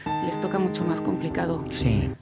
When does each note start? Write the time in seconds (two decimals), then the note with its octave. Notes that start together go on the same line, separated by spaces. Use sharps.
0.06 D#3 A5
0.31 G#3
0.56 G#3
0.81 D#3
1.06 C3
1.31 E1
1.56 C3
1.81 C3